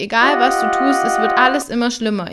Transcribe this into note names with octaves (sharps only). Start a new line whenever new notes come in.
F4 G4 D#5 F#5